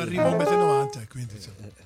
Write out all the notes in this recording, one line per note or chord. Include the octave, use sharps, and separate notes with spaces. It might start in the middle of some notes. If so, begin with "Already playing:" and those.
D#4
C4
A3
D4
G#4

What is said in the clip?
arrivo a 1,90 m e quindi insomma,